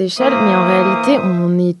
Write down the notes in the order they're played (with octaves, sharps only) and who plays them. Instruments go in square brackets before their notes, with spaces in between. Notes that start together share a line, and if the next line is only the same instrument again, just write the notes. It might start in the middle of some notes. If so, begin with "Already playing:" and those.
[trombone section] E3 A#3 [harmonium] C5 E5 [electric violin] D#6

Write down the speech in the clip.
échelle, mais en réalité on est